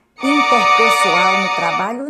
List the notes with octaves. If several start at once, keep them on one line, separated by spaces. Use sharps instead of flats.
D5 F#5 A#5 D6 D#6 C#7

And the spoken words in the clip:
interpessoal no trabalho?